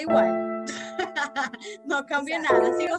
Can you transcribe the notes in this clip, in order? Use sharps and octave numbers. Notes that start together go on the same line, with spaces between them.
A3 F4 E5 G5
F4 F#4 A4 B4 D#5